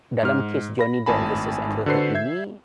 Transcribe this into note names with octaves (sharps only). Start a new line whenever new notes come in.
G#2 F6
B5 A#6
G#1 A2 G#5 A5 B5
D3 F#4 A4 B4 C5 C7
E5 G6 G#6